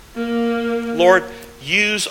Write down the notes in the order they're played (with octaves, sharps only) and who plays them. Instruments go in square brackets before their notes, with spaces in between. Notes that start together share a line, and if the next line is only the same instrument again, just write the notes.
[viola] A#3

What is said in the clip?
Lord, use